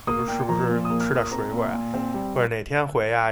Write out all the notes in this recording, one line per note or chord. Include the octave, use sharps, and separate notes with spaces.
A#3 D#6
A#2 G5
F3 A#5
A#2
D#6
A#3
F6
A#2
D#6
C4 A#5
A#2
A#2
C4
G3